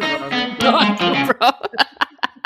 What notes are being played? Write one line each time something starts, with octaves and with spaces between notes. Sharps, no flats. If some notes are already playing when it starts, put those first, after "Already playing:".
D#4
B3
A#3
G#3
F3
C#3